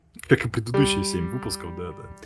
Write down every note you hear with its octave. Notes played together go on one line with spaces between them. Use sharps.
G3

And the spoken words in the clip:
Как и предыдущие семь выпусков, да, да.